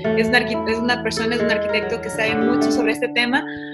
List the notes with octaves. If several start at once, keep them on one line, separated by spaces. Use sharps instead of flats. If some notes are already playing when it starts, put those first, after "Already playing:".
A3
E4
A4
G#3
A#4
F#3
A#4
D3
G4
A3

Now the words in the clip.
es una, es una persona, es un arquitecto que sabe mucho sobre este tema